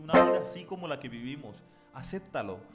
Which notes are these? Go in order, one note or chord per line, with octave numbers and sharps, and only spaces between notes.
F#3 C4 F4 A4 C5 D#5